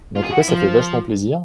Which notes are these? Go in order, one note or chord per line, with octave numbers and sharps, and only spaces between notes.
F4
G#4
F#4
E4
F3